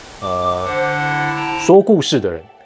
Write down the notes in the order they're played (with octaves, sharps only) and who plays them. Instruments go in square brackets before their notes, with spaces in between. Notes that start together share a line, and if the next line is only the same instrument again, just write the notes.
[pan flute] D6
[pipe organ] D3 D4 F#5 [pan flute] C5
[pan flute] E4
[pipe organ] G5 A5 A#5